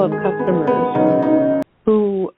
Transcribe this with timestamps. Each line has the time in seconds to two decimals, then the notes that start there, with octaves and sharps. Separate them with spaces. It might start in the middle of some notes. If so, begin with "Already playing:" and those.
Already playing: D#3 G#3
0.12 G#4
0.39 B3
0.67 B3
0.95 C#3 F#3 D#4
1.22 D#4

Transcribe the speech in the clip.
of customers who